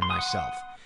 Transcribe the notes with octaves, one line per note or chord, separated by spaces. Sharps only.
C6
D#6
F#5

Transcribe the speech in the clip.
myself.